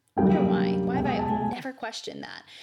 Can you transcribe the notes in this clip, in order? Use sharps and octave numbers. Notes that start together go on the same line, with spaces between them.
F#2 D3 G3 A#3 G5
B2 G#3 G5
G#5
A5
G#5